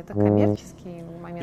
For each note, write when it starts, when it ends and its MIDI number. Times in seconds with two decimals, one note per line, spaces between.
0.15 0.52 44